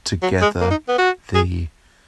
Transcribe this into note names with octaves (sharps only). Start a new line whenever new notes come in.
F#3
G#3
A#3
D#4
B3
F#4
G#4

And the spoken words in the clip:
together the